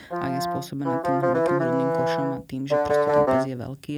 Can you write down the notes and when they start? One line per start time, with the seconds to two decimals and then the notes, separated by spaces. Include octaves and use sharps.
0.11 F3
0.85 E3
1.04 F3
1.22 F3
1.34 E3
1.47 F3
1.60 E3
2.71 D3
2.89 D3
3.08 D3
3.27 C3